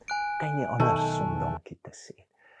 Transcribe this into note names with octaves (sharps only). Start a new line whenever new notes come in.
G#5 F#6 D7
B1 D#3 A3 A5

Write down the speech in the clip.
Kan nie anders om dankie te sê.